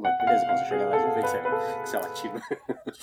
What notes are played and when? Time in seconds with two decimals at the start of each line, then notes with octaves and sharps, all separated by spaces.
0.05 F#5
0.20 F#5
0.27 F5
0.49 F5
0.71 G#4
0.93 A4
1.23 B4
1.45 B4
1.52 A4